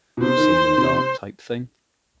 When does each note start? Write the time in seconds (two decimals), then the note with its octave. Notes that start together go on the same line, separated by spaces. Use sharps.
0.17 B2
0.22 C3 C5
0.37 D#3
0.50 E3
0.64 D#3
0.78 C3
0.92 C3